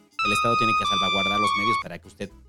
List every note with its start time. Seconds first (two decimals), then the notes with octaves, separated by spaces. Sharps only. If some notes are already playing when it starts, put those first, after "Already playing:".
0.19 E6
0.25 D#6
0.85 D6
1.35 D6
1.44 C#6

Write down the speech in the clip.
El Estado tiene que salvaguardar los medios para que usted